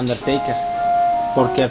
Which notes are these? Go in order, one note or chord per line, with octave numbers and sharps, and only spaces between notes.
G#3 F5
D5 F5
D#4
F#4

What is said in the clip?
Undertaker. Porque al